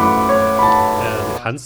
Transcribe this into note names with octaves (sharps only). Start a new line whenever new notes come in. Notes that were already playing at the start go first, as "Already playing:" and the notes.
Already playing: F#2 E3 A3 F#5 B5 D6
C#5
B5
A5